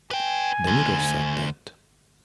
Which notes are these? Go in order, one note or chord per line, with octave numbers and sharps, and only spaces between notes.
B4 G5 G#5
D2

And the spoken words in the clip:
de mi rosszat tett?